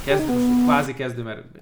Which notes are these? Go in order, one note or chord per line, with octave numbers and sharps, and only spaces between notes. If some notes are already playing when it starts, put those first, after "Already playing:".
G4
D#4
B3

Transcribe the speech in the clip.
Kezdő, most kvázi kezdő, mert